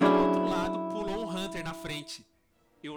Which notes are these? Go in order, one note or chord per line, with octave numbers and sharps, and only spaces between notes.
F#3 C#4 D4 E4 G#4